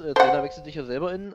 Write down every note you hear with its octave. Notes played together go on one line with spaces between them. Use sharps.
C5 F#5